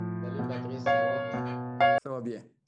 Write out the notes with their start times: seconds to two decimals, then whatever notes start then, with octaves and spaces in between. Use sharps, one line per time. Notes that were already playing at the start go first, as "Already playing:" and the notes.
Already playing: A2 F3
0.39 B2
0.86 C#5 F5
1.33 B2
1.80 C#5 F5